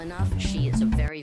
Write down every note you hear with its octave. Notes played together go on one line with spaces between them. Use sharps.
F#2
F#2
G3
B2
A3
B1